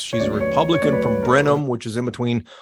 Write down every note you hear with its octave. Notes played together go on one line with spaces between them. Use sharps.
C#5
D2 D3 F#3 B3 D4 D5
C#5
C#5
D2 D3 F#3 B3 D4 D5
B4
C#5
A#4
B2 F#3 A#3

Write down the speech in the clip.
She's a mm-hmm. Republican from Brenham, which is in between